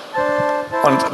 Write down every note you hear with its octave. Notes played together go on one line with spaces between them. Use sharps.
D4 C5 A5
E4 C5 A5